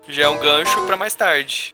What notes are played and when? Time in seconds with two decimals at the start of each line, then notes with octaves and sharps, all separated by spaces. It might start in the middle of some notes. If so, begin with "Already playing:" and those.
0.23 A#2 E4
0.65 G3 B3 F4
0.78 F#4